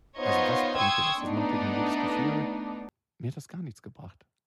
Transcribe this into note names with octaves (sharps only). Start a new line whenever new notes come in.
B3 D#4 F4 C5 C#5 D#5
G5 C6 C#6 D#6 E6 G#6
A3 B3 D4 D#4